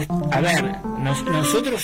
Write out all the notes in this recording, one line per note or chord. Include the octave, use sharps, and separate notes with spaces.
F3
D3
E3
F3
G3
A3
C4
C4
D4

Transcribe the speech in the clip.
es- a ver, nos- nosotros